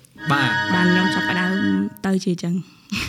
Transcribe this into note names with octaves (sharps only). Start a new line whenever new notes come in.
G#2 D#4 F#6 G#6 A#6